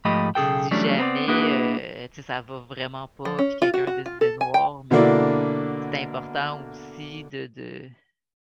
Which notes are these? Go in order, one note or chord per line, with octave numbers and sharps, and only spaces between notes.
G#2 F3 A3 G4 D#5 B5
B1 C#3 G#4 A4 G5
E3 F#3 G3 A3 C#4 D4
B3 C4 A#4 D5
A#3 D4 E4 F#4 G#4 B4
F3
C#4
F4
F#4
F#4
F4
A4
G#5
G5
B2 D3 A#3 D4 E4